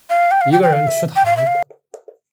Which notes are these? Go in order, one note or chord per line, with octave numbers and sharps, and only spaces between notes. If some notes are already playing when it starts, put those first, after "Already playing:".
F5
G5
F5
G5
G5
F5
E5
G5
F5
E5
F5